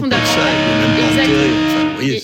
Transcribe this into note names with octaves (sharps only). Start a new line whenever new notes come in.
D#4 C#5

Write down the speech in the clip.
comme ça. fondamental. Il est même pas Exactement. enterré. Enfin, vous voyez.